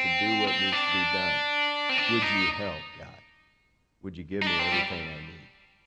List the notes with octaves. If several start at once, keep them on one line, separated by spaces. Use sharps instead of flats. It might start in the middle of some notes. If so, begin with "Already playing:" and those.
Already playing: C4
C4
D4
C4
D4
D#4
D#4
D4
C4
G3